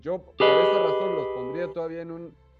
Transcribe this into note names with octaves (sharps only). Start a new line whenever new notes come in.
G4 G#4 B4 D#5